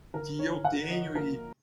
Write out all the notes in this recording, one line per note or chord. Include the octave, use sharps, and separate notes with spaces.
D3 A#4
D3 C#5
D3 F#5
F3 D#5
A#3 A#4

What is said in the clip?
que eu tenho e,